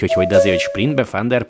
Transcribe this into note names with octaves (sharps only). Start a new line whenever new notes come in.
E5
C#5